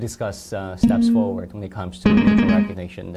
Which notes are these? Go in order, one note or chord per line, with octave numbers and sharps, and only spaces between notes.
A#3
G#3
A#3
G#3
A#3
G#3